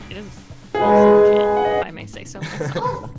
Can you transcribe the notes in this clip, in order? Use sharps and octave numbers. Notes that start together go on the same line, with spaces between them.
G#4
G#3 B4
G#5
F#5
D#5